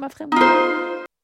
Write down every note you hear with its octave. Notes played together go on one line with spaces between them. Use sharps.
D#4 F4 C5